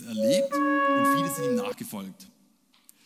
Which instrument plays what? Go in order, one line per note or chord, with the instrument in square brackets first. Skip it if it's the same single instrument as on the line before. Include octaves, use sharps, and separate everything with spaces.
[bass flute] C#5
[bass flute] D4 [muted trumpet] C#5
[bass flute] C#4
B4